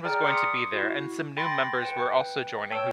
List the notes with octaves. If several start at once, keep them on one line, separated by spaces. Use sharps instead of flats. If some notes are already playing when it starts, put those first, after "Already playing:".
G#4 D5 G5 A#5 F6
C6 D6 D#6 B6 C#7
E4 F#4
G5 B5 C6 A6 A#6
B4 G5
C#5 G5 A5 E6